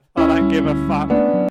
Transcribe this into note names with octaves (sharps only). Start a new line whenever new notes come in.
D2 C#4 E4
G3
D2
G3
A3 B3 D4
F#3